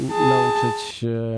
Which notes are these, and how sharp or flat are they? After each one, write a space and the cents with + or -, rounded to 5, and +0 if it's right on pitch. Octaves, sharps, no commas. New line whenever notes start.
G#4 +5 A5 +20